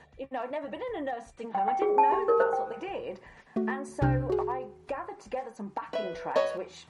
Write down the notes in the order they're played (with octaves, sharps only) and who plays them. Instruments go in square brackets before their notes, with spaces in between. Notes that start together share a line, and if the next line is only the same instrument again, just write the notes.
[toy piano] G5
G5
G#4
A5
G4
A#4
C5
G5
[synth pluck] A3 F#4
C2 C3 D4 F6 G6
F#4 G#4
[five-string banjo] B4 E5
F#4 B4 C#5 D#5